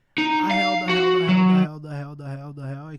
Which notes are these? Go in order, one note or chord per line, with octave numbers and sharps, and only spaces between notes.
D#4
F5
F#4
F#3